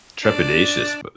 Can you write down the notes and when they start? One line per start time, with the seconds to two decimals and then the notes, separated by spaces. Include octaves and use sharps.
0.24 D4